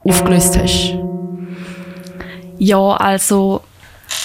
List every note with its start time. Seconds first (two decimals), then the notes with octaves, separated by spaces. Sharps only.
0.09 F3 F#3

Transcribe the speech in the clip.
aufgelöst hast? Ja, also